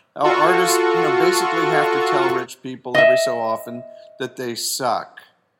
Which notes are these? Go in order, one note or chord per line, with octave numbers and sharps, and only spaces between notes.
F4 F#4 A4 C#6
D#5 E5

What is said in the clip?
how artists you know basically have to tell rich people every so often that they suck.